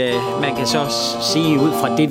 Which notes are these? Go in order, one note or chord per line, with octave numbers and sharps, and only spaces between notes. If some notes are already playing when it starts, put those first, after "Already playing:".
A#5
G3 B5
A#2
A#2
A#2 B5
A#2 C#6
A#2 D6
C4
A#2
G3
A#2 D6
G3
A#2
A#2